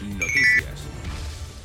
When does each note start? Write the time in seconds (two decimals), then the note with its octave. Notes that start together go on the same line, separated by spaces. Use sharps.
0.22 D7
0.29 C#7
0.37 B6
0.44 A6